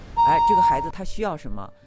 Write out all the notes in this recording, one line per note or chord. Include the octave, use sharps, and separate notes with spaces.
A#5